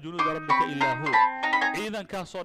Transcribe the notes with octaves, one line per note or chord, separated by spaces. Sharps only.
D#4 C6 D6
C4 B5 C#6
D#4 A#5 C6
C6
C4 A5 B5
D#4 A#5
B5
G#5 A#5